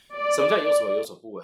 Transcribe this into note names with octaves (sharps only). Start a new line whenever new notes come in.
D5